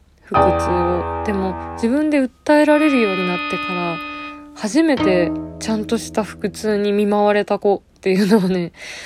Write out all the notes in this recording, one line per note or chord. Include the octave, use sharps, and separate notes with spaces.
E2 D5 G5 D#6
D4 D#6
E2 D#4